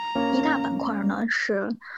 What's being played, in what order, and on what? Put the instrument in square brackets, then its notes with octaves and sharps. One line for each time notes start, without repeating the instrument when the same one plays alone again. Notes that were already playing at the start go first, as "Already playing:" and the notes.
Already playing: [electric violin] A#5
[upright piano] A#3 C#4
C#4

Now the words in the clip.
一大板块呢是